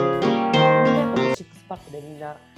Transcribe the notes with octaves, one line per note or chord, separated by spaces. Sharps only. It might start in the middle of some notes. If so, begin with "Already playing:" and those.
Already playing: C#3 F3 G#4
G3 A#3 C#4
D#3 C5
A#3 C#4
C3